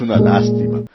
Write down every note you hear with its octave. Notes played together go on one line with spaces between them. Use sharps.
A#2 G#3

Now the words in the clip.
una lástima.